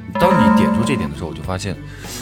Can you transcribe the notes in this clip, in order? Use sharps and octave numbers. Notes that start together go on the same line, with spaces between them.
G#3
G3
A3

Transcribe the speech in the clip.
当你点出这点的时候，我就发现，